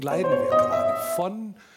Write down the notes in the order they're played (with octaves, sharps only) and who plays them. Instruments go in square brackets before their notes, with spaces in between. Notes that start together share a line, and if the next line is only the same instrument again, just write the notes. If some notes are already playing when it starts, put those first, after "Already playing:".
[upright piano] C#5
C5
C#5
D#5
E5